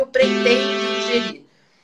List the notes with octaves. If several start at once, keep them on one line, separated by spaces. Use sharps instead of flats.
G#3 A3 B3 F#4 G4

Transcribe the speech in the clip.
eu pretendo ingerir.